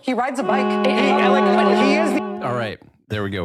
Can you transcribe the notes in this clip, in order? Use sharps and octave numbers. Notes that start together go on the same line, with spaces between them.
G#3 F#4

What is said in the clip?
He rides a bike. He, like, but he is the All right, there we go.